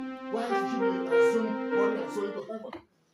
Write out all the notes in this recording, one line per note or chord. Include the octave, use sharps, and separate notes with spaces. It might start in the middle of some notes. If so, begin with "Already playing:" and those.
Already playing: C4
G4
A#4
A#4
D4 A#4